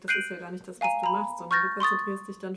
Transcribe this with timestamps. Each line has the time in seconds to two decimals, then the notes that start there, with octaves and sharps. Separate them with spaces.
0.08 F#6 G6 C7 D7 D#7 F#7
0.81 F5 G#5 A#5 D#7
1.04 A#5 B5
1.51 C#6 F6 G6 A6 A#6
1.80 C6 C#6 D#6 A6